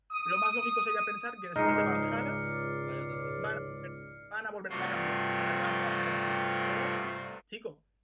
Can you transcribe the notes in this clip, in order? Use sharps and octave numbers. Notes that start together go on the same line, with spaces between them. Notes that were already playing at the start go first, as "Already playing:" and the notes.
D#6
C#2 G#2 G#3 D#4 D5 F6 C7 C#7
G2 C3 A3 F4 F#4 C6